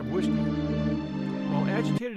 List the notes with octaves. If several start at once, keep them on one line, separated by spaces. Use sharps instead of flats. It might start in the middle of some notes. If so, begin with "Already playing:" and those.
Already playing: D#2 D#3 A3 D4 D5
A5
D3 G3 C4 D#4
C6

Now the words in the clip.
of whiskey. While agitated